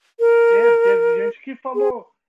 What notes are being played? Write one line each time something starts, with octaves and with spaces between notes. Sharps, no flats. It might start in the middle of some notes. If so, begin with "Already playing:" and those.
A#4
G#4